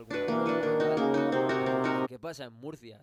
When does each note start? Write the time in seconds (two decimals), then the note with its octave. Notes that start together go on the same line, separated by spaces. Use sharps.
0.11 D4 F#4 B4
0.28 E3 A#3
0.46 D4 F#4 B4
0.63 D#3 A#3
0.80 D#4 F#4
0.97 C#3 A#3
1.14 D#4 F#4
1.32 C3 C4
1.49 D#4 F#4 A#4
1.66 C4
1.84 D#4 F#4 A#4